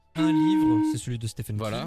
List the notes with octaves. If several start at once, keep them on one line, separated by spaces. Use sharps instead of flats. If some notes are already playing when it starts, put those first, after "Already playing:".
D#4